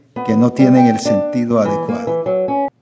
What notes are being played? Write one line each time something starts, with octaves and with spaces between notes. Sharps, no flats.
B3
G3
G5
D4
E3
A#3
E3
F#3
C#4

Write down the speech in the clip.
que no tienen el sentido adecuado.